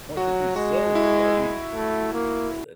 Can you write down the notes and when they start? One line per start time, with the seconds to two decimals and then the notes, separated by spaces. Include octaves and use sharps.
0.17 F#3 F#4
0.56 G#3 F#4
0.95 E4
1.74 A3
2.13 A#3